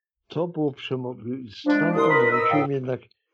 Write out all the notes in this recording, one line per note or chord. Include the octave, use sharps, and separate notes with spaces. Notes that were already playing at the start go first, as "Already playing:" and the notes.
F3 G#3 D4
C2 C6 D#6
A#4 B4
D#5 D#6 E6
D2 A2 F5 G5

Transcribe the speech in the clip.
to było przemowy. Stamtąd wróciłem jednak